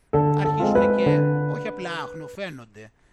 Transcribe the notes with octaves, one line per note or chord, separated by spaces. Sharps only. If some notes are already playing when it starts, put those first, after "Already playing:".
D3 A4
A4
G#3 C4 F4
B4
D3